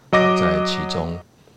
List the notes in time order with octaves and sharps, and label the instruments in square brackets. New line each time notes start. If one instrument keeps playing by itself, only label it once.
[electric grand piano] F#3 D#5 D6 A#6